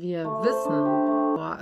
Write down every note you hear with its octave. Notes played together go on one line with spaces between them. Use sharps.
A3
C5
D4
G4
A3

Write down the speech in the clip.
wir wissen, boah,